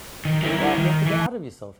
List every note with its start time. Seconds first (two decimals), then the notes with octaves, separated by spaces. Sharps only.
0.25 D#3
0.43 F#3 E4 A#4
0.58 G3 E4
0.77 D#3
1.06 E3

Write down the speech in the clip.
To love, you have to get out of yourself.